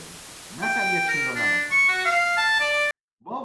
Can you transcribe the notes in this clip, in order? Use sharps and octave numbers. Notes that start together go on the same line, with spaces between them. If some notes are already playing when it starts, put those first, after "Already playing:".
G5
A#4
D4
C#6
F#4
F5
A5
D5